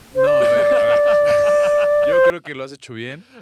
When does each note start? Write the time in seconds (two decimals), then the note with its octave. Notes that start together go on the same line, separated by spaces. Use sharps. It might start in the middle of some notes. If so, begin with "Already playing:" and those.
0.16 C5
0.27 D5
2.12 C5